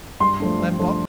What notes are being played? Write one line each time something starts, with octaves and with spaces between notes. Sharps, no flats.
G2 C6
F3 A3 D4
G2
F3 A3 D4